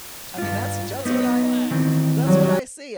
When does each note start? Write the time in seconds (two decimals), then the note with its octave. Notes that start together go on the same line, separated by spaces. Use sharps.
0.38 G2 F4
1.05 B3 D#4
1.71 D#3 E3 C4
2.25 F#3 G3